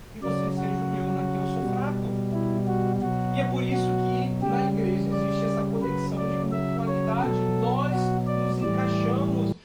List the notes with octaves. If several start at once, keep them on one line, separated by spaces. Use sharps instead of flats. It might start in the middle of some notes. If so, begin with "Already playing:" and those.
C#3 F#3 D5
F#4
B2 G3
E4
F#4
B2 F#3 F#4
F#4
C#3 G3 G4
D5
C#3 F#3 B4
D5
E5
C#5
B2 F#3 A4
F#4
D5
A2 E3 G3 D5